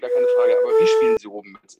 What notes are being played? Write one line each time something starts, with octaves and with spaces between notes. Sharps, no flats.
B4
A4